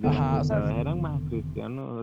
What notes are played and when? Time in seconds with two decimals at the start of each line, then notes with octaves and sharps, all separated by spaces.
0.04 F1 D3 D#3 B3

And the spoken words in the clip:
las cruzadas eran más cristianos,